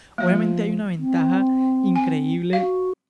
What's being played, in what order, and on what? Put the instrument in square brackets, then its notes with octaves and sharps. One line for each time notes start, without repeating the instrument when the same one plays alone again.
[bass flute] F3 [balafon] A#3 E5
[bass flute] C4
[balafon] G#5
[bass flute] F#4 [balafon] F5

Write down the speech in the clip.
Obviamente hay una ventaja increíble